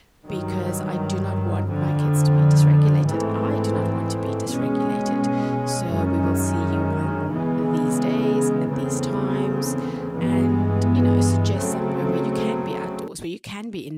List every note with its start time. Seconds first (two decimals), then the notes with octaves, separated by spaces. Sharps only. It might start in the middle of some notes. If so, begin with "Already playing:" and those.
0.25 G2 D#3 F#3
1.66 F2 D3 F3
3.07 G#2 E3 A3 C4
4.48 B2 G#3 C#4
5.90 F#2 D#3 G#3 C#4
7.31 C#3 E3 G#3 B3
8.71 E2 C#3 E3 A3 C4
10.12 G2 E3 G#3 B3
11.53 C#3 F#3 A3 C4